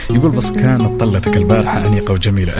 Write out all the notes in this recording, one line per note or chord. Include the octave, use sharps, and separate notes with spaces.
A#2 F4
G#3
F#4
G#3
A#2 F#4
A#2
G#3 G#4
G#2 F#4
G#3
G#4